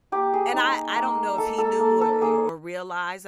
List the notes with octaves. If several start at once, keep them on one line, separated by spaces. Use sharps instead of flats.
A#3 G4
G#4
D#4
A#3
A#3 A4
A4
A#3
A4
A#3 G#4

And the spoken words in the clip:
And I, I don't know if he knew or, or realized.